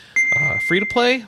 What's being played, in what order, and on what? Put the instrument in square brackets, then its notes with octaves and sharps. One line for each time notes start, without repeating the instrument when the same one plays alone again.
[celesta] C7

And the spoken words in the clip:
Uh, free to play.